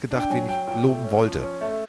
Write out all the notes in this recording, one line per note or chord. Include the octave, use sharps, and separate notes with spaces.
D4
G5
F#3 G#5
F#3 G5
A#2 G5
A3
C#4
F3
C#4
A3